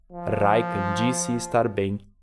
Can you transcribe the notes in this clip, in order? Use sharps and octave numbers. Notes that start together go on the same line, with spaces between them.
F3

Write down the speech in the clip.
Raikan disse estar bem,